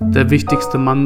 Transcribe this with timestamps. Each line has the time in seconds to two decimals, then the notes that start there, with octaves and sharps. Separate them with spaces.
0.01 F#2 A3 E5
0.47 B4 C#5 F#5 A#5 D#6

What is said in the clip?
der wichtigste Mann